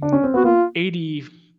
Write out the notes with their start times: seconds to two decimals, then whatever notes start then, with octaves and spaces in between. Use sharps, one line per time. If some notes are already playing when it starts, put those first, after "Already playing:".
0.02 D4
0.13 C#4
0.24 C4
0.34 B3 F#4
0.44 A#3 F4